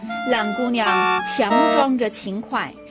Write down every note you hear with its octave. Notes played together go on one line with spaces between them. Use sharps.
F5
F#4 A5 D6 F6
G#5
A#3 D#4 E5 A#5